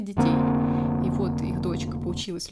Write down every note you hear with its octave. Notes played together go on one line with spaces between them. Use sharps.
F1 D3 A#3 C4